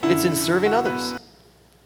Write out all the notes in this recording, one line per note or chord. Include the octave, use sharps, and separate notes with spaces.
F#2 D3 E4
F#4
B3 B4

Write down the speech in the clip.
It's in serving others.